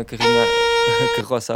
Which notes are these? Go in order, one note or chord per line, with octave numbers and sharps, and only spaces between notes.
A#4